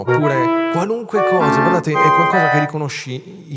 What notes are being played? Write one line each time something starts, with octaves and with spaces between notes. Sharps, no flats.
B2 A#4
E4
F#4 D5
D2 A3 C#4 F4 G4 A5
C#2 G#4 G5 C6
D5 D#5 F#5 G5 A5 B5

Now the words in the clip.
oppure qualunque cosa, guardate, è qualcosa che riconosci